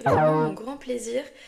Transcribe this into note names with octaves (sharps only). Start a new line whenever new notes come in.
C#3
G2
D#3